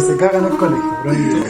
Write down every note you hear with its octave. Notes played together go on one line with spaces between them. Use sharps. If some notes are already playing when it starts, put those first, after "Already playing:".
Already playing: F#4
F#4
E4
D#4
E4
D#4
E4
D#4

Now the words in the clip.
se cagan en el colegio, prohibido.